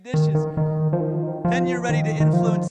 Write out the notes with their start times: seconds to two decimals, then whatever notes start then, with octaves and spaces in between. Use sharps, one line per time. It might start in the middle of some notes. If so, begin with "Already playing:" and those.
0.14 D#3
0.35 D#3
0.57 D#3
0.93 F3
1.00 D#3
1.14 F3
1.23 D#3
1.45 F3
1.89 D#3
2.20 D#3
2.33 F3